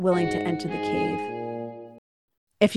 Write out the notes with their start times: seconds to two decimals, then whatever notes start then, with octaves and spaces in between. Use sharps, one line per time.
0.11 G#2 F#4
0.69 G#2 G#4
1.27 A#2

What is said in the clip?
willing to enter the cave if